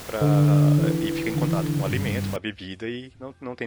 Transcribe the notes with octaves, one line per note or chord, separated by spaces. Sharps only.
D3
E3
D3
E3
D3
C#3
G2